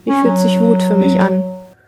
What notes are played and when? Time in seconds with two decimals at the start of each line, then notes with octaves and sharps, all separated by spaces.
0.09 C#4
0.24 F#3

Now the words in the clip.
Wie fühlt sich Wut für mich an?